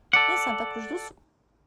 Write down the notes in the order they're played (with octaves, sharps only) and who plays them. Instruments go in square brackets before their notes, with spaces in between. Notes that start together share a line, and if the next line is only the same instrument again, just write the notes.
[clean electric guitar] A4 D5 F#5